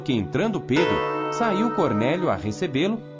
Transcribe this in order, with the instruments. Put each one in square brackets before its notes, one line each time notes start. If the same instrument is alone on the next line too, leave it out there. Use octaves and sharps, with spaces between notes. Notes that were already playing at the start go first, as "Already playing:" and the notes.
[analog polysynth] D#4 [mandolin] A4 [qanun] B4 C#5 F5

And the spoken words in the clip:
que, entrando Pedro, saiu Cornélio a recebê-lo